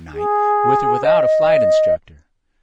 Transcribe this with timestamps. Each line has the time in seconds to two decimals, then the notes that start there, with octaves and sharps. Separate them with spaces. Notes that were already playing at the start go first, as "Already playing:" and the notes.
0.15 G#4
1.04 D#5